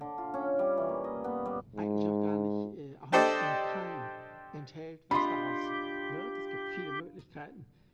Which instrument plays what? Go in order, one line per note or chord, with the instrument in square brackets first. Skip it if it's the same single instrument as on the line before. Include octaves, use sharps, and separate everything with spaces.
[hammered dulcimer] D3
F4
C#4
G3
E3
A#3
D#5
B3
G3
[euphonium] G#2
[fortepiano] D4 G4 A4 C5 D5 D#5
[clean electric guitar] D4 F4 D#5 [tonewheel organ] G4 [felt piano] B5 C6